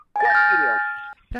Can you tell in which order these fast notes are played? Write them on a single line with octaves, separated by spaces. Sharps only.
G#5 A6 A#6 G6 F6